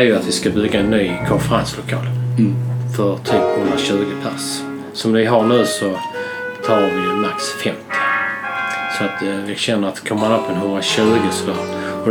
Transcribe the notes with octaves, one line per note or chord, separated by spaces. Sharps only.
F#3 A3 B3 C#4 E4
F2 A#2
C4 F4 F#4
A#1 C5 F6 A6 C7
D#5 A5 A#5 F6 C7 C#7
B1 D3 D#3 C#5 A5 A#6
B2
F#4 G#4 A#4 D#5 F5
C#3 C#4 G#4
G#4
D#5
A#5
B4
G#4
C#5
G3 C#4 D#4 C#5
C5 C#5 F5 G5 G#5
E4 G4
G#3 A3 B3
F#2 G#4
D4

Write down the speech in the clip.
ju att vi ska bygga en ny konferenslokal. Mm. För typ 120 pers. Som vi har nu så tar vi ju max 50. Så att eh, vi känner att kommer man upp en 120 sådär och